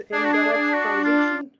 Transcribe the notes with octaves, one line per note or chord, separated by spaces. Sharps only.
D4 G#4
F#4
G#4
G#4
F#4
F4